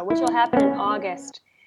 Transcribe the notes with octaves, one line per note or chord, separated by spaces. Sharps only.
E4
B3
C#4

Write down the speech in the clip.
which will happen in August.